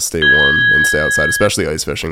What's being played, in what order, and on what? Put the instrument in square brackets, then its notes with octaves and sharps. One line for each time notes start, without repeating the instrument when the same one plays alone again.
[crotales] G#6 G7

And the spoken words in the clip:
stay warm and stay outside, especially ice fishing.